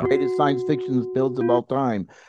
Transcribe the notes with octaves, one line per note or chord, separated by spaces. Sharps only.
F#4
F4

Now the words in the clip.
the greatest science fiction builds of all time.